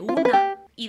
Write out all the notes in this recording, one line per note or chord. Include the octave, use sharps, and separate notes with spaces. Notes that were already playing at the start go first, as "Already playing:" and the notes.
F4
E4
B4
G4